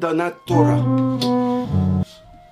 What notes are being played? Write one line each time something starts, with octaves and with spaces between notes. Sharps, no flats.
B2 D4
C4
B3
F#2 D3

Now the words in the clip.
дана Тора?